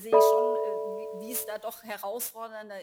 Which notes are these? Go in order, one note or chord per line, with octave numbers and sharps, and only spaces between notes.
A4 D5 E5 B5